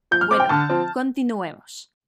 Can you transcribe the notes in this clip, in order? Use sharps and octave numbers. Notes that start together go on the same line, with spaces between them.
F3 G6
F6
C4 D6
G5
D3 A5
F3 C4